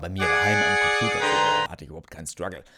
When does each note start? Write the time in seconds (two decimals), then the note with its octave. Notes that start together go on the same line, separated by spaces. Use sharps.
0.20 G#4 D5 F#5
1.20 G#2 D3 B4 G5 A#5 C6